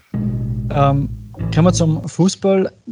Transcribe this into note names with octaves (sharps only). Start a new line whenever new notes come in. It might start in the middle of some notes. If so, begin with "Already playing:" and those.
A1 B2 G#3
A#1 A2 C#3 E3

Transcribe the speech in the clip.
Ähm, Kommen wir zum Fußball.